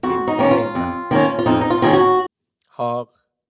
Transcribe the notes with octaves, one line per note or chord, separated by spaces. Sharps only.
F2 F#4
D#4
D#3 A#3 C#4
F4
F2
D#3 A#3 C#4
F4
F2 D#4
D#4
F4
D#3 A#3 C#4 G#4
F#4